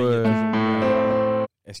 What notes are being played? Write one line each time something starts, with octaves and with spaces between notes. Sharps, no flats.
A3
A2
C4
C4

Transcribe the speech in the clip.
mais il y a toujours mieux ailleurs. Est-ce